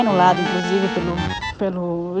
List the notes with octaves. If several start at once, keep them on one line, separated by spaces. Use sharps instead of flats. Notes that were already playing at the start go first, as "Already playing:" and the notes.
Already playing: A3
D3
G3
G5
A3 F#5 G#5
A3
A#3
D#2
F#2 G5 A5
G#5 A#5
A5 B5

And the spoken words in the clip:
anulado, inclusive pelo pelo